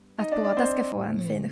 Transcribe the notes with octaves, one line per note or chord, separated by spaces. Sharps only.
D#4 D#5
D4 D5
D4 D5
C4 C5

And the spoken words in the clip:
Att båda ska få en fin mm.